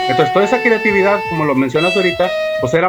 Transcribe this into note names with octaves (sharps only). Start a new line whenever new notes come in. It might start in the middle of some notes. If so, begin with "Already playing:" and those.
Already playing: F#4
A4
E5
D#5